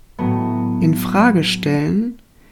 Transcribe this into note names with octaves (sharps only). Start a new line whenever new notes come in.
A2 F#3 A3 B3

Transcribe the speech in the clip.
in Frage stellen,